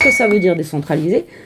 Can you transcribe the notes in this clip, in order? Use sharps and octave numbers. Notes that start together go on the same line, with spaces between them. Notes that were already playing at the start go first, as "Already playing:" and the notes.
C#7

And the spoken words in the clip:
que ça veut dire décentraliser?